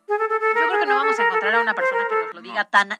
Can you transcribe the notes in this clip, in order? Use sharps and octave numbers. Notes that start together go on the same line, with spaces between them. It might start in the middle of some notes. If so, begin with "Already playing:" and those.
G#4
A4
A4
A4
A#4
G#4
G#4
A4
A#4
A4
A4
A#4
C5
A#4
A4